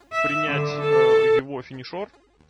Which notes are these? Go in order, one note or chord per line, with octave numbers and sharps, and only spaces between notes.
E5
D3
A4